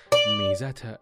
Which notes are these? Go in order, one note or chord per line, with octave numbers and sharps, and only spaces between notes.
D5